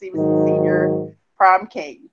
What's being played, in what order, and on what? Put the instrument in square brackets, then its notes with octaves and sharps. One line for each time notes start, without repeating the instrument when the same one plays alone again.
[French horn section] G#2 D#3 F#3 D#4